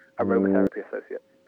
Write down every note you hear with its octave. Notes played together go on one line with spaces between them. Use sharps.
G2